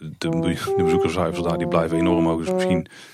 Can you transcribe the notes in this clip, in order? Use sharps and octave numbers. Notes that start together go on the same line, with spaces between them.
E3
G4
F3
E4
F#3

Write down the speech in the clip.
De, de, bezoekerscijfers daar die blijven enorm hoog. Dus misschien